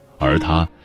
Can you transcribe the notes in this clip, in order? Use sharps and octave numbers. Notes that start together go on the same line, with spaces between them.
D#4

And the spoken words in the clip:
而他。”